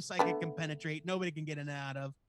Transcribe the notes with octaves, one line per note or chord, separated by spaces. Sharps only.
D3 A3 B3